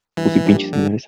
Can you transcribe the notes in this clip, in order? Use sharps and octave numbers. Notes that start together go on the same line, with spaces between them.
G2 E3
F3 A#3 D4 G4
D3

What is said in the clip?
pues sí, pinches señores